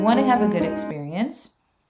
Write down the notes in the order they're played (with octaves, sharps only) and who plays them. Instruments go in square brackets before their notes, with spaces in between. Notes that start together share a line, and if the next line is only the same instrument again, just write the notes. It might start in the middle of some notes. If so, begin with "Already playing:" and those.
Already playing: [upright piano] G#3 D#4
G#3
G#3
D#4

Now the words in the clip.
want to have a good experience,